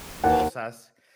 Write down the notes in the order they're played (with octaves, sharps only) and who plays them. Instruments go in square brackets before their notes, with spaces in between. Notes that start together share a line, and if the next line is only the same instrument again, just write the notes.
[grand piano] D#2 D#3 A#3 [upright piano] F#5